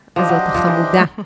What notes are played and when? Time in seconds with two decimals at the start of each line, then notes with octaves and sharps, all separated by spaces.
0.16 F3 D4 G4 C5 D#5
0.29 F#3
0.55 F3
0.68 E3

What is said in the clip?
הזאת החמודה